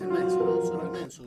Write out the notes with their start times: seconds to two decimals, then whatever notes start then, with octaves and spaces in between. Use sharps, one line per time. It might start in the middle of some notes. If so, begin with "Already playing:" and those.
0.01 F#3 F#4
0.10 F4
0.20 F#4
0.40 F2 A#4